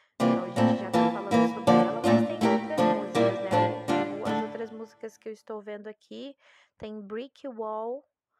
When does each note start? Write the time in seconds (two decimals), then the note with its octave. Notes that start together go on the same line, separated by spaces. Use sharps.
0.20 C3 E3 G3 A#3 F4
0.56 A#2 A3 C4 E4 A4
0.93 E3 A#3 F4 A4
1.31 E3 A#3 E4
1.67 D3 F3 A#3
2.04 A#2 A3 D4 F4
2.41 A3 E4 G4 A#4
2.78 D3 F3 A3 D4
3.15 A#2 G3 A#3 E4
3.51 A2 F3 A3 D4
3.88 D3 G3 D4 F4
4.25 D3 A3 E4 A4